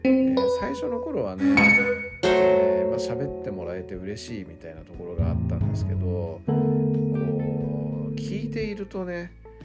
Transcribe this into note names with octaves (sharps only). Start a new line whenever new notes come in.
C4
B4
C#4
G#3 C#7
B4
F#3 A3 C5
E2 A2 C3
G#2 C3 D#3 G#3
F#2
D3 A3 B3 A4 A#4